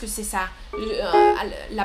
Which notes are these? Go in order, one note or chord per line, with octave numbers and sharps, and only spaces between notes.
G#4
F4 G#4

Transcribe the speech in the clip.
que c'est ça? Euh, La